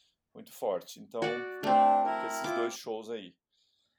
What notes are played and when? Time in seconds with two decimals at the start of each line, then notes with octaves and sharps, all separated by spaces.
1.22 F#4 D5
1.63 A3 C4 D4
2.05 E4 A#4
2.44 E4 F4 D6